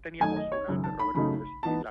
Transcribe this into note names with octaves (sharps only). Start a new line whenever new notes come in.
F#2 D#3 A3 D#4 G#5
D#5
C#5
G#1 F#2 C#3
A5
B5
F#2 C#3 F#3 A3 D#4 B5
E3 B3 D#4 A5